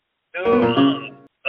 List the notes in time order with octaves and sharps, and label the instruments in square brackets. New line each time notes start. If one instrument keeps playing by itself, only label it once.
[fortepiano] A#3
B3
A#2 A#3
C#3 C#4